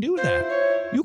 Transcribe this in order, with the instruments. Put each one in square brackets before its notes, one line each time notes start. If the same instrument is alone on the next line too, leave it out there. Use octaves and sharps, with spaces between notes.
[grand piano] F4 [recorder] C5
[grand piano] E4
[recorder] C#5
[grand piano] E4